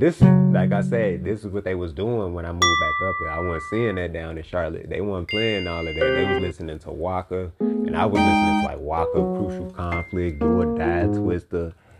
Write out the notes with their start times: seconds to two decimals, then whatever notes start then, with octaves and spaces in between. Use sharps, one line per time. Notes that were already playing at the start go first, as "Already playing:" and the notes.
0.21 C#3 F#3
2.62 D6 B6
5.29 C7 F7
6.01 C3 G4 C5
7.60 A3 B3 G#4
8.15 G#3 D#4 G5
8.98 B4
9.17 F#3
9.92 C7
10.41 A#3
10.84 F4
11.01 G#2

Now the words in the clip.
this is like I said, this is what they was doing when I moved back up here. I wasn't seeing that down in Charlotte. They weren't playing all of that. They was listening to Waka, and I was listening to like Waka, Crucial Conflict, Do or Die, Twista,